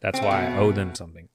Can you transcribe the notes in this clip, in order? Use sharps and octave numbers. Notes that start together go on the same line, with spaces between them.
C4
A3
B2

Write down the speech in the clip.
That's why I owe them something.